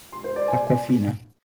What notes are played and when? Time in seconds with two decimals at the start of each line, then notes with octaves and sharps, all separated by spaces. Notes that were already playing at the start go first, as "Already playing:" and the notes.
0.12 C6
0.24 C5
0.36 D5
0.48 G#5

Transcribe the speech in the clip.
Acquafina.